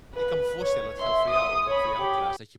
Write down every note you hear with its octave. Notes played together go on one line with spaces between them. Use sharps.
B4
C#5
E5 C6
D#6
C#5 B5
G4